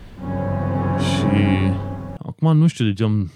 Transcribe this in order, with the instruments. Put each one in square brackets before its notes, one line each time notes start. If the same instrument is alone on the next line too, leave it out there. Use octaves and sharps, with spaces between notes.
[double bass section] G1 F#2 C#3 E3 C4 C#4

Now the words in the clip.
Și acum nu știu de ce